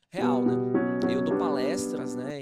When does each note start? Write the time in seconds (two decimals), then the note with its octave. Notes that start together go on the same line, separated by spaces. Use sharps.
0.18 B2 G3 B3
0.46 B2 G3 B3
0.74 B2 F#3 C#4
1.03 B2 F#3 C#4
1.30 G3 B3 D4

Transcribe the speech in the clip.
Real, né? Eu dou palestras, né?